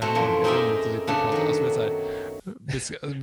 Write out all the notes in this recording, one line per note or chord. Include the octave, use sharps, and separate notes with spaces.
B2 A3 C4 F#4
F#2 E3 F3
C4 D#4 G#4 A#4 D5 E5
C#3 A3 B3 D4
D#3 F#3